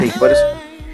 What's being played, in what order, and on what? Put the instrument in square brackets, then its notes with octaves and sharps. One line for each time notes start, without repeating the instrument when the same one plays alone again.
[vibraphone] D5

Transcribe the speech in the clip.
Sí, por eso.